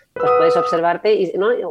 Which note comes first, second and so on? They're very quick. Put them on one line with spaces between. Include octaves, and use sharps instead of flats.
B4 E6 F#5 D#6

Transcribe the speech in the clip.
pues puedes observarte y, ¿no?